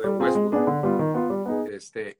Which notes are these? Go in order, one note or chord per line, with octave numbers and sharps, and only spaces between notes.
G3
C4 F4 G#4
G#3
B3 D4 G#4
D3
G3 B3 F4
D#3
B3 F4
G3
B3 D#4 G#4